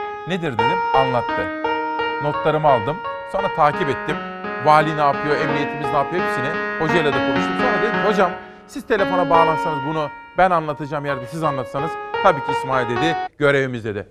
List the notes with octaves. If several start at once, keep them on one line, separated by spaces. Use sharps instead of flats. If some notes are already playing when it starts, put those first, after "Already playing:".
Already playing: G#4
A#4
A#4
D#4
A#4
A#4
C#5
A#4
C#5
A#4
G#3
F#3
G#3
G#3
G#3
D#4
C#4
A#3
G#4
G#3
G#3
A#3
C#4
F#3
G#3
F#3
C#4
A#4
C#5
C#5
G#4
A#4
A#4
G#4
F#4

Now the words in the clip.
Nedir dedim. Anlattı. Notlarımı aldım. Sonra takip ettim. Vali ne yapıyor, emniyetimiz ne yapıyor hepsini. Hocayla da konuştum. Sonra dedim ki hocam siz telefona bağlansanız bunu ben anlatacağım yerde siz anlatsanız tabii ki İsmail dedi görevimiz dedi.